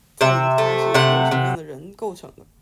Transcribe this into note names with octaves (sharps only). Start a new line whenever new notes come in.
C3 E5
A3
C3 F#5
C3